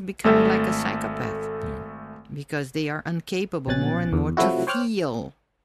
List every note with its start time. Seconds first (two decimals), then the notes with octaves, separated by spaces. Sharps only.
0.24 G#1 A3 A4 E5
3.67 A#1 B2 C#4 G#5 F#6 A6
4.13 E2
4.37 C3 F3 F#3 A3 E4 F#4
4.67 C5 C#5 G5 D6 F6 F#6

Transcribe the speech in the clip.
becoming like a psychopath. Yeah. Because they are incapable more and more to feel